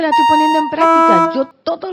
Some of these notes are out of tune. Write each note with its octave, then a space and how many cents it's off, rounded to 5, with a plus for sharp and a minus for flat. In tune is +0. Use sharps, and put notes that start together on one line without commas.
A#5 +0
E4 -5